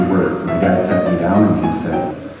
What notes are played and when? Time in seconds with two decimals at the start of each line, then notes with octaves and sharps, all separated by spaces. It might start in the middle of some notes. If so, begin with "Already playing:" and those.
Already playing: B2 F5
0.19 F#3
0.48 B2 E5
0.62 F5
0.77 F#3
0.91 D#5
1.06 B2 D5
1.35 F#3 D#5
1.63 B2 G#5
1.92 F#3 G5